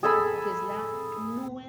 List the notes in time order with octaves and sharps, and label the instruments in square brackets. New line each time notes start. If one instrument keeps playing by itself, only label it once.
[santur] G#4 A4 G#5 B5